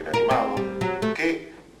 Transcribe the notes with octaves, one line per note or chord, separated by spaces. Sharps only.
A#4
C4
G3
F#3
A3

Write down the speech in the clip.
inanimado que